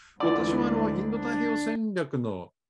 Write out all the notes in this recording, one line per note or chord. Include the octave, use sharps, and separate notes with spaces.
D2 G#2 E3 D5
D4